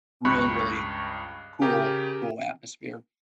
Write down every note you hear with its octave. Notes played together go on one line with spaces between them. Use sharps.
C#2 G2 B5 C#6 F#6 C#7
C#3 G4 A#4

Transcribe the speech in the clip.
really, really cool cool atmosphere.